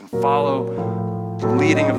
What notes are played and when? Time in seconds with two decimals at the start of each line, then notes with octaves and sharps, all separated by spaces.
0.13 A#2 F#3 A#4
0.78 A2 F3
1.42 A2 F#3 A4
1.58 F#4
1.75 D#4